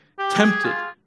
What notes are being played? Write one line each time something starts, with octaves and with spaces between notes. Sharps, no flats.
G4
G#4
F4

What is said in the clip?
tempted,